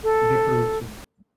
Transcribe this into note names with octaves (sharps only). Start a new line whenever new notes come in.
A4